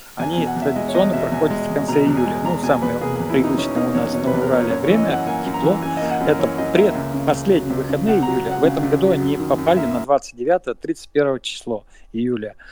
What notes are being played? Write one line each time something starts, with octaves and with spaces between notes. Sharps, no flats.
E2 G#5
G#5
B2
F#5
E2
E5
G#3 D#5
C#5
E2 D#5
B2 E5
E2 G#5
G#3
E2
B2 A#5
E2
G#5
G#3
E2 A#5
B2 G#5
E2 B4
A#3 G#4
G#4
E2
E4
B2
D#4
E2 C#4
A#3 D#4
E2 C#5
B2 C#5
B4
E2
A#4
A#3 C#5
F#2 C#5
C#5
E3
D#5
F#2 F#5
A#3 G#5
F#2
A#5
E3
F#2 G#5
D#5
A#3
F#5
F#2
A#4
E3 C#5
F#2 D#5
A#3 E5
C#2
C#3
C#2
F#3
C#2
C#3
C#2 F#5
A#5
F#3
C#2 F#5
C#3
C#2
F#3
F#2
D#3
F#2
A#3 E5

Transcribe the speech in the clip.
Они традиционно проходят в конце июля. Ну, самое mm-hmm. привычное у нас на Урале время, тепло. Это пред, последние выходные июля. В этом году они попали на 29-31 число июля.